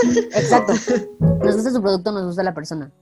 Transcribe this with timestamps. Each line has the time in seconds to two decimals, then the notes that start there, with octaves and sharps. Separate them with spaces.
0.02 B3 E4
0.38 C#3
0.51 C5 D#5 A#5 C6 D6 B6
0.87 G#4
1.20 G#1 F#2 E3 A3 G#4 C#5
1.41 E4 F#4 G4 B4 C5 D#5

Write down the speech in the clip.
Exacto. Nos gusta su producto, nos gusta la persona.